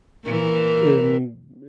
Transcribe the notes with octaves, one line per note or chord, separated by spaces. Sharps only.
A#2 E3 A#4